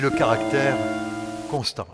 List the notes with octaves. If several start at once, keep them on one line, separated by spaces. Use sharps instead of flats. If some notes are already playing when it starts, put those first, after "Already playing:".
A2 D#4 E4 F5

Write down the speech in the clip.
le caractère constant.